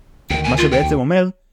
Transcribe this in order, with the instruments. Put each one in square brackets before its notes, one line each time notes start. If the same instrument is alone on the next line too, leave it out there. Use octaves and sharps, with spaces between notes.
[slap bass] D2 D#3 [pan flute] G5
[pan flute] G#5
F4
G5
[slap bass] D2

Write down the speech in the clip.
מה שבעצם אומר